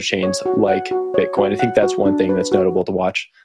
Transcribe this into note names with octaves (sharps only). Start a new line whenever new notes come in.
C#5
F#4
F#5
F#4
C#5
F#4
F#5
F#4
D4
B4
F#4